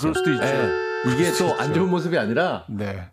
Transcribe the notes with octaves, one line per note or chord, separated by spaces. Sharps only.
F#4 F6 G6
A4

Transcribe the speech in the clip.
그럴 수도 있죠. 네. 이게 또 안 좋은 모습이 아니라, 네.